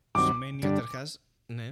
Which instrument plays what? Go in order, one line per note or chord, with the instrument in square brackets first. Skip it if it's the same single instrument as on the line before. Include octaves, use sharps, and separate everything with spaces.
[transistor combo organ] G2 D#3 F#3 C4 [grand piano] D6
[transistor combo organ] G2 D3 G3 D4